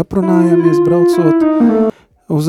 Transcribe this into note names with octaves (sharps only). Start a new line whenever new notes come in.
E4
F4
E4
F4
F4
E4
D#4
A#3
A3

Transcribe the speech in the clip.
aprunājāmies braucot, uz